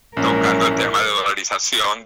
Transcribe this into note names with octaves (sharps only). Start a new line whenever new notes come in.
A#1 G#2 F#3 C#4 E4 A#4